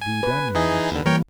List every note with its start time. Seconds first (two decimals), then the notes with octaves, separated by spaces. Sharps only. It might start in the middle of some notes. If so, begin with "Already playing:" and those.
0.02 G#5
0.23 B4
0.55 E3 D#4 G#4
0.91 D#2 D3
1.06 E3 G3 A#3 A#4 C#5 G5